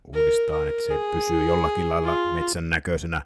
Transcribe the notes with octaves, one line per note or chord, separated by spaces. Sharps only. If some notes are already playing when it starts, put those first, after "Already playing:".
A#4
A#4
G#4
F4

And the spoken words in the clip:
uudistamaan, että se pysyy jollakin lailla metsän näköisenä.